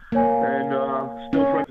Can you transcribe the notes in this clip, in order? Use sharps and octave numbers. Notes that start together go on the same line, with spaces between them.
A#3 A#4 C#5 G#5
C#4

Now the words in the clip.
and uh, still friends